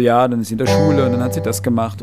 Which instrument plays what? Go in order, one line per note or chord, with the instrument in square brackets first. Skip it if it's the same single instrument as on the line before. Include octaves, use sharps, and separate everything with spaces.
[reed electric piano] G2 [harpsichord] E3 G3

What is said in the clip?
ja, dann ist sie in der Schule und dann hat sie das gemacht